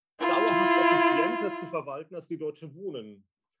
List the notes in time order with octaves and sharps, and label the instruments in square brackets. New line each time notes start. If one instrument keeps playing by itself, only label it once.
[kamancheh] E4 F4